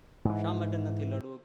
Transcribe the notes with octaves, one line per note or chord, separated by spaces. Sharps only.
G#2 E3